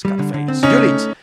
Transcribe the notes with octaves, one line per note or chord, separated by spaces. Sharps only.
G3
D3
D3
C4
C#3 C#4 D#4
A3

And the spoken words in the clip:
Scarface. Julich.